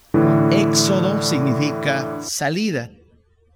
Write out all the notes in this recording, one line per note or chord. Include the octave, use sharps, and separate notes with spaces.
A2 D3 E3 D4 E4